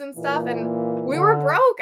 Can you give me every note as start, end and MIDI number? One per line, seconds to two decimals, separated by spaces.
0.16 1.20 46
0.16 1.20 52
0.16 1.20 58
1.10 1.54 50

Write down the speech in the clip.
and stuff? And we were broke.